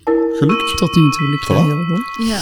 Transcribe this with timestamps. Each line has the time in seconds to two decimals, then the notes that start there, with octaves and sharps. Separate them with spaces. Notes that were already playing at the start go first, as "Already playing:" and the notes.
0.07 E4 A#4 A5
0.49 C#6 E6 D#7
1.19 B6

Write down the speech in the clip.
gelukt. Tot nu toe lukt dat heel goed. Ja.